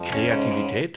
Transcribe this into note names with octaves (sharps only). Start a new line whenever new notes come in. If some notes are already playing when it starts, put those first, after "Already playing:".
Already playing: F2 F3
C#4
G#2 C#3 G#3
C#3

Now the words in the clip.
Kreativität